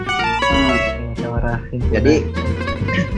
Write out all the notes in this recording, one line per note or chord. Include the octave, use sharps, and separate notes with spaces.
F#5
A5
B5
B5
E5